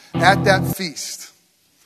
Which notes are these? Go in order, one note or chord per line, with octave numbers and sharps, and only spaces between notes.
F2 C3 E3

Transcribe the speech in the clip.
at that feast?